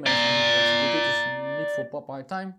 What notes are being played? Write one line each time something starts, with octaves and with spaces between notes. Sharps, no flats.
D5 A#5